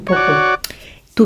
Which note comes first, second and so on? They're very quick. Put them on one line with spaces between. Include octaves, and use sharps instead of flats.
C#5 F#4 D5